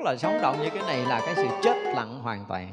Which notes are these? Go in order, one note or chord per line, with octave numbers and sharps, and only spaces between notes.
D#4
F5
A4
E5
C5
D5
B5
D5
G4
C#5
G#4
F#4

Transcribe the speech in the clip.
là sống động như cái này là cái sự chết lặng hoàn toàn.